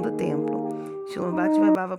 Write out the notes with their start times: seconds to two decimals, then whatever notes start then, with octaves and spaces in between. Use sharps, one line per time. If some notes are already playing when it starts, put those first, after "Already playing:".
Already playing: D#2 D#3 A#3 G#4
0.61 G4
1.31 D#4